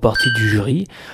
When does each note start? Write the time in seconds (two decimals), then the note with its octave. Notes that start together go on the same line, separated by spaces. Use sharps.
0.15 G6
0.20 G7
0.24 F#7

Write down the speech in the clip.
partie du jury,